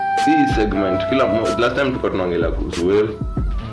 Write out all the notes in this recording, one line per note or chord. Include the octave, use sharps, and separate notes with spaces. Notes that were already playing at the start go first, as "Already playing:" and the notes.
Already playing: G5
E5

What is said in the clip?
hii segment kila last time tulikuwa tunaongelea kuhusu wave